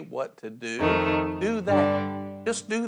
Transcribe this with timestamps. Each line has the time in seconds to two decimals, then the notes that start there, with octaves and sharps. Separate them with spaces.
0.80 F2 D#3 A3 D#4
1.67 G2 D3 G3 D4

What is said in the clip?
what to do. Do that. Just do